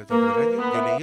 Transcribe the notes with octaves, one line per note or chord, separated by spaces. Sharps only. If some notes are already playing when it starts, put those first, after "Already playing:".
A#3 B4
A#4
B3 B4
E5